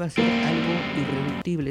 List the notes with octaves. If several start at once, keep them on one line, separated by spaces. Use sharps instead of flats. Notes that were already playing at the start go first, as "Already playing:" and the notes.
F#2 D3 G3 A#3 C4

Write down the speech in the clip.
va a ser algo irreductible,